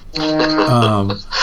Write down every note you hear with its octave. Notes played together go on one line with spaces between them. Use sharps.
D#3